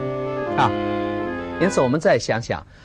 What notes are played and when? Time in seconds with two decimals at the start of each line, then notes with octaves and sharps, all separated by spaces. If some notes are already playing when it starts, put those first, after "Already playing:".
Already playing: C3 D4
0.26 A4
0.36 G#4
0.46 G#2 F4
1.19 A4
1.25 F2 G#4
1.38 A4
1.51 G#4
1.60 C5
1.65 B4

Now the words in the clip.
啊！因此，我们再想想，